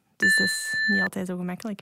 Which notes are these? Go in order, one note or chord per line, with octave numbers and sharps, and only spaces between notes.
A6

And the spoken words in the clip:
Dus dat is niet altijd zo gemakkelijk.